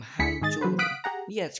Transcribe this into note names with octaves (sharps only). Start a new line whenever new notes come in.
D2 E4 G#4 B6 C#7
G#2 D#3 G#4 D#5 A6
E3 F#3 A#3 B4 C5
F5 F#5 D#6 F#6 B6 D7
G4 G#4 F#5 A#5